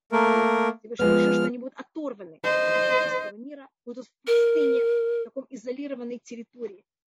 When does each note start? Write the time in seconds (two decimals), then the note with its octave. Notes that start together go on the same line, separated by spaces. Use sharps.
0.12 A3 A#3 A#4
0.99 F3 G#3 B3 F6
2.44 C5 D#5
4.27 A#4